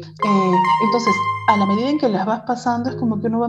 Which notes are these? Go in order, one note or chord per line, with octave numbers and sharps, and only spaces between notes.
C6
A#5
C6
C6
C6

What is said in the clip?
Eh, entonces, a la medida en que las vas pasando, es como que uno va